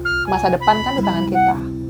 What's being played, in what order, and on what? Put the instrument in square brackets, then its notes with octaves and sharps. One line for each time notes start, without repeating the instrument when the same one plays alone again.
[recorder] F6
G#5
B5
B5
F#5